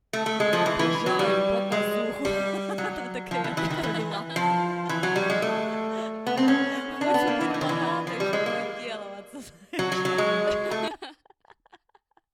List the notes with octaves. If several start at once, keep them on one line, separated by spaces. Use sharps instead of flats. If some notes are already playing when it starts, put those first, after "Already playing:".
A3
A3
G#3
F3
E3
E3
F#3
G3
G#3
G3
F#3
F3
E3
E3
D#3
E3
F3
E3
F#3
G3
G#3
A3
B3
C4
C#4
D4
B3
A#3
E3
E3
D#3
E3
F3
G3
G#3
A#3
F#3
F#3
F#3
G#3
A3